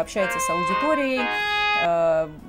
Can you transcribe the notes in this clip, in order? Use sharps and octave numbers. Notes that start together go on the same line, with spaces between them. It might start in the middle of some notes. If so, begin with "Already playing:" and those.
A#3 F4 C5
G#3 D#4 F#4
G#3 D#4 F#4 G#4